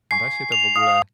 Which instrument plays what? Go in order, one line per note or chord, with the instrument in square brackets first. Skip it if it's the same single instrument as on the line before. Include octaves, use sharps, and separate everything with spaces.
[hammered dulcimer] G#5 C#6 [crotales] C7
[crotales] F7
[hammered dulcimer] F5 [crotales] D#6